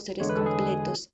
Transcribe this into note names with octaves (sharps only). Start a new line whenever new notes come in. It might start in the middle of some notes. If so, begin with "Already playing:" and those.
E2 D3 G#3 C#5
B4
A4
G#4